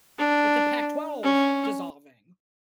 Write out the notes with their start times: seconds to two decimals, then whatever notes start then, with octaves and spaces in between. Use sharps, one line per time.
0.19 D4
1.24 C#4